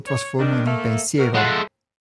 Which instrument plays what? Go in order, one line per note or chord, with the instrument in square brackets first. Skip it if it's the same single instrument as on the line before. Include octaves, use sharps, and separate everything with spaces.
[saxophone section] C#5
D#3 G3 D4
A3 A#3
C3 F#4 A#4
[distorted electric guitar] G#3 A3 [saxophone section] F4 F#4 F#5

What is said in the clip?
trasformo in un pensiero